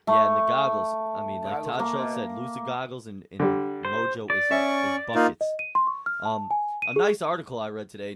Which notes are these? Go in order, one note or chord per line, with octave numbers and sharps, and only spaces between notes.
A3
A#3
D3 G3
C5
D5
C#4 E5 C#6
A#3 D#4 F4
D#5
D#7
C6
C#6
F6
A5
G#5
D#7
G#4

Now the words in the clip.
Yeah, and the goggles. I mean, The like Todd Schultz bad. said, lose the goggles and, and Mojo is is buckets. Um, a nice article I read today.